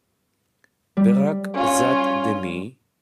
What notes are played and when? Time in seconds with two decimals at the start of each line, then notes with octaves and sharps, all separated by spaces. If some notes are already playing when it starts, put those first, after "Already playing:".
0.97 G3
1.54 C#4 F4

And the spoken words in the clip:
ורק זת דמי,